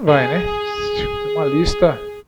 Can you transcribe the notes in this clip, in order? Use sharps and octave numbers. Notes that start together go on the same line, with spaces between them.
G#4 G#5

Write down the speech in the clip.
vai, né? Tem uma lista